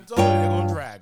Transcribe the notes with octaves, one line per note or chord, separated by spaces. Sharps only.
G2 F4 C#5 G5